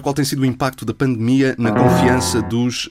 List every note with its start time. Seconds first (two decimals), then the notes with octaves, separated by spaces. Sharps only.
1.64 G#2
1.76 B2
1.87 F2